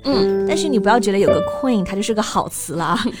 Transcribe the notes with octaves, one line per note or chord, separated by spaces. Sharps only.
G3
D5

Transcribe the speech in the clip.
嗯，但是你不要觉得有个 queen 它就是个好词了啊，